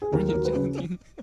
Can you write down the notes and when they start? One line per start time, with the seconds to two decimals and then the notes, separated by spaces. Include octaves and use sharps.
0.02 G#4
0.13 D#2 A#4
0.29 A#4
0.34 F#3
0.45 B4
0.56 C#3